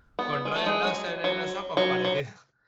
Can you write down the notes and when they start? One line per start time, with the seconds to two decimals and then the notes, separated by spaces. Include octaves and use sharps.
0.19 B3
0.45 G#3
0.56 A3
0.66 G#3
0.85 F#3
1.24 F#3
1.77 F#3
2.05 F#3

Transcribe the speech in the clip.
con rayos láser en los ojos, parecido.